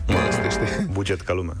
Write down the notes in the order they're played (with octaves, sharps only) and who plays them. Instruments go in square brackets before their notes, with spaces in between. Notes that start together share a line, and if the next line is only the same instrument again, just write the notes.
[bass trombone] C2 [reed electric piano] F#3 A3 [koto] G#4 D5 [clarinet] C5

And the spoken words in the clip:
Mă vestește. Buget ca lumea.